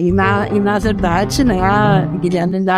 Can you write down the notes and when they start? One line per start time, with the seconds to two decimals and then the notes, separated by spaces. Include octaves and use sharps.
0.09 G2
0.22 A2
0.36 A#2
0.50 C3
0.66 A#2
0.83 G2
0.99 G2
1.11 A#2
1.23 C3
1.35 D3
1.47 D3
1.59 A2
1.72 C3
1.84 D#3
1.96 D3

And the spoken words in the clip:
e na, e na verdade, né, Guilherme,